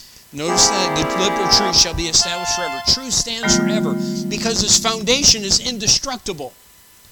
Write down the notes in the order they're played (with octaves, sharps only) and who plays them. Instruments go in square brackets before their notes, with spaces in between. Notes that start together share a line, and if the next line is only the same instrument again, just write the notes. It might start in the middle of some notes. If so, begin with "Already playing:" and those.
[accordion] G3 A#3 C4 E4 G4 G#4
F5 A5 C6
[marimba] D#3 F#3 G3 A3 B3 F4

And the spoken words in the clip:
Notice that the lip of truth shall be established forever. Truth stands forever because its foundation is indestructible.